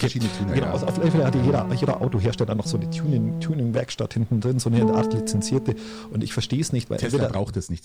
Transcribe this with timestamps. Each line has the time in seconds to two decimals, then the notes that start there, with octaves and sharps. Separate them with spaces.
0.19 A2 F#3
2.65 E3
4.78 A3 A4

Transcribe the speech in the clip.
verschiedene Tuner. Genau, ja. also auf jeden Fall hat jeder, jeder Autohersteller noch so eine Tuning, Tuning-Werkstatt hinten drin, so eine Art lizenzierte. Und ich verstehe es nicht, weil Tesla entweder, braucht es nicht.